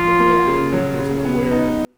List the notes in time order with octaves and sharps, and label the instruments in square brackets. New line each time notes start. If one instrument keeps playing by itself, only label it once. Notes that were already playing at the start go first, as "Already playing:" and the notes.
Already playing: [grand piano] F3 [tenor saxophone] F4
[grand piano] A#3
C#3
F#3
C#3
B3
D#4